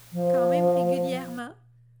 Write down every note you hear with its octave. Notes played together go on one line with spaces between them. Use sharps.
F3